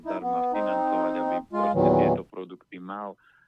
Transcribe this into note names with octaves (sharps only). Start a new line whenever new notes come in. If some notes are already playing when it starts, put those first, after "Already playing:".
D#4 E4
B3
C4 D#4
G#3 F4
E2 A#2 D#3 E3 F#3